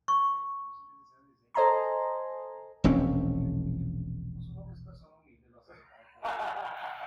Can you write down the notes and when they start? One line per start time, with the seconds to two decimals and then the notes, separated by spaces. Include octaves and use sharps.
0.08 C#6
1.54 A4 C5 D#5 G#5 A#5 C6
2.84 E1 A#1 C4 C#4